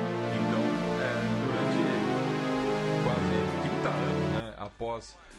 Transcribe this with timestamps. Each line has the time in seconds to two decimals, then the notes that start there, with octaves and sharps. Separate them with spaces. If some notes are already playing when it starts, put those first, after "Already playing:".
Already playing: A#2 F3 A3
0.13 D4
1.39 C3 D#3 G#3 C4 E4
1.80 F#4
2.22 G#4
2.64 G#4
3.06 F2 D3 F#3 A4
3.47 E4
3.89 E4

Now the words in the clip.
Então, é, durante quase 30 anos né, após